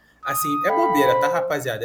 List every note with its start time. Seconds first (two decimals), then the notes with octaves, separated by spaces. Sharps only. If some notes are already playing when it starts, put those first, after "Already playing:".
0.24 D#6
0.69 A4 F5 G5 B5
1.07 C5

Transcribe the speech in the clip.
assim, é bobeira, tá, rapaziada?